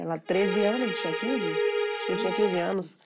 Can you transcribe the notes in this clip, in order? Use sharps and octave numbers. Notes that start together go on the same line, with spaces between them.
G#4 A#4